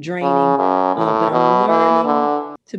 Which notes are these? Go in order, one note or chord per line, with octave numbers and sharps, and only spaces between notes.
C#3
F#2
A2
B2
E3
D3